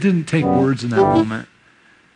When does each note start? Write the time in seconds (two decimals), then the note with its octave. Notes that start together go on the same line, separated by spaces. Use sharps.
0.40 F#2 C#3 G3 B3
0.95 G1 G2 E3 G3 G4
1.14 E4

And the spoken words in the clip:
didn't take words in that moment.